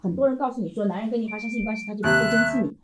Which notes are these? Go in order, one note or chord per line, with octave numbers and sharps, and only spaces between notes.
D7
D#2 C3 E5 F#6